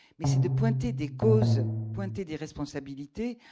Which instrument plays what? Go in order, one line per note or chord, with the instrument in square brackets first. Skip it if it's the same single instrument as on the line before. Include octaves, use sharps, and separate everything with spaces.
[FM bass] C#3
C3
B2
C3
B2
A#2
A#2
A2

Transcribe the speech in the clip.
mais c'est de pointer des causes, pointer des responsabilités.